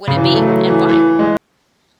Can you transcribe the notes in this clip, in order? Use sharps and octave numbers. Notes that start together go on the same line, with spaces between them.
C#3
E3
F#3
A3
F#3
E3
E3
G#3